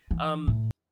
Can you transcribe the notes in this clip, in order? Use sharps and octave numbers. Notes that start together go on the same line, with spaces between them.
E3
A2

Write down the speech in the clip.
Um,